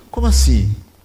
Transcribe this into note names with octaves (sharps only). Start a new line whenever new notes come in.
C2
G#2